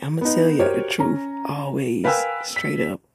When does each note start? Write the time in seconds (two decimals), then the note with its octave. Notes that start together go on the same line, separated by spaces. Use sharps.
0.21 B3 D#4
0.60 F#4 G4 A#4 C5 C#5
0.99 C#4 A#5
2.04 A#4 B4 F5 G5 G#5 E6
2.56 B6